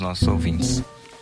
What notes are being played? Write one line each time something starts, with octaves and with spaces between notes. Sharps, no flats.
E2 A2 F3 B3
E1 B2 A#3 C4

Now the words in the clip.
nossos ouvintes.